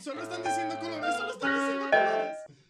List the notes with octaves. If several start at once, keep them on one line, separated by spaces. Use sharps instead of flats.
A2
G5
A2 B3 F5
C#4 F6 F#6 A#6
F3 G3 A3 D#5 G5